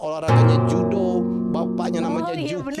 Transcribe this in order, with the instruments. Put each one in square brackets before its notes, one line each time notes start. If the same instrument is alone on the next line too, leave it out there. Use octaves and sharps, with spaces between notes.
[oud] F#2 A#2 C4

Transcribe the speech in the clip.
olahraganya judo, bapaknya namanya Oh, iya, Juki.